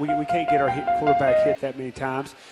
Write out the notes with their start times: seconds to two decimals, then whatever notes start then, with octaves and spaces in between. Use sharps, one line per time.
0.08 F5
0.29 F5
0.48 F5
0.68 G5
0.87 F5
1.07 F5
1.27 D#5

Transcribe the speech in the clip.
We, we can't get our hit, quarterback hit that many times.